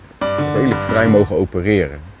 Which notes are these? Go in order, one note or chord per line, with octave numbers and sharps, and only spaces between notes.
G2 D5
D3
D3
G2
G2
D3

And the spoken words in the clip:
redelijk vrij mogen opereren.